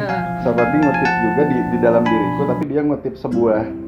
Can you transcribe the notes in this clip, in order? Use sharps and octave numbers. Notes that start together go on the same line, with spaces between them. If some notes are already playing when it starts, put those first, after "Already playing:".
Already playing: B2
F3 F5 G#5
F3
B3
D4 F5 G#5
F3
A5
F3 G#5
F3 F#5 A5
F3
B3
D4
F3
F3
D4 G#5 B5
B2
F#3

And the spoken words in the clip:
Heeh. Sapardi ngutip juga di di dalam diriku tapi dia ngutip sebuah